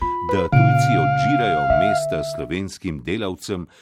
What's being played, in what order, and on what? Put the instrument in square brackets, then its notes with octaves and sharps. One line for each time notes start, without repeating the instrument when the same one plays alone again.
[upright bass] F4 [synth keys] B5
[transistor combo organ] B4
[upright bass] A#2 [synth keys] C#3 D7 [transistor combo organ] F5
[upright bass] D3 [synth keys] E5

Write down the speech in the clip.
da tujci odžirajo mesta slovenskim delavcem